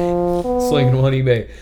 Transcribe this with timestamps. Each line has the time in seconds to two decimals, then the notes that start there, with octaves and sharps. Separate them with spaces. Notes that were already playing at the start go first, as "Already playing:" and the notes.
Already playing: F3
0.44 B3